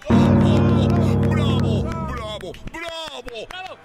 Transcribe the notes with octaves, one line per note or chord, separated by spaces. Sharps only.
C#2 G2 A#2